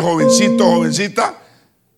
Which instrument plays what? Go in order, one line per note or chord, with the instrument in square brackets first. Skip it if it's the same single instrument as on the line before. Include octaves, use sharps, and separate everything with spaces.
[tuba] A#3 [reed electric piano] C5